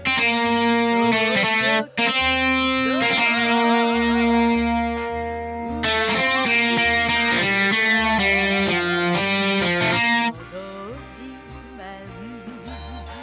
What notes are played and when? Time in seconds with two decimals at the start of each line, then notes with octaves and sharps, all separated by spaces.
0.07 C4
0.18 A#3
1.13 A3
1.37 G3
1.44 A3
1.99 A#3
2.06 C4
3.02 A#3
3.10 C4
3.17 A#3
5.85 A3
6.08 A#3
6.15 C4
6.46 A#3
6.78 A#3
7.10 A#3
7.32 F3
7.41 G3
7.73 A3
8.19 G3
8.67 F3
9.15 G3
9.62 F3
9.81 A3
9.93 A#3